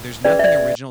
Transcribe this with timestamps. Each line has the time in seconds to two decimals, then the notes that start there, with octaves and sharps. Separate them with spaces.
0.25 C#4 G#4 B4 D5
0.39 E5
0.44 D5